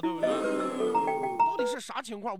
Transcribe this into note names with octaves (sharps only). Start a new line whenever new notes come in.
E4
D#5
B4
E6
A4
A#5
G5
G5
A#5
B4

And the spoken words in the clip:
对不对？到底是啥情况？